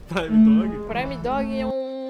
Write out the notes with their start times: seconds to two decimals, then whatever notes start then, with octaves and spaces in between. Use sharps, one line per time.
0.27 A3
0.59 G#3
0.92 E3
1.24 A3